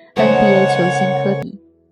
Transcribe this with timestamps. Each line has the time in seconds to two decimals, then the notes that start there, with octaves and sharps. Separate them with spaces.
0.17 C#3 G#3 A#3 A4 C5 C#5 F#5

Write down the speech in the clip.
NBA 球星科比。